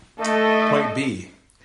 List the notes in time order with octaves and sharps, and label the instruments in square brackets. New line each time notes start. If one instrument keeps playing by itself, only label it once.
[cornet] A3 [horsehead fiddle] A4 D#5